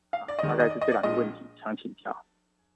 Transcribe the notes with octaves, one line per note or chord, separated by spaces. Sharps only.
F5
D5
D#2 D#3 G#3 D#5
D5
D#5
D5
D#5
D5
A#1 A#2 F3 G#3 D#5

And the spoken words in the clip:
啊，大概是这两个问题想请教。